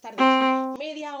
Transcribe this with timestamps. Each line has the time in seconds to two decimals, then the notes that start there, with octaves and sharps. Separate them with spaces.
0.18 C4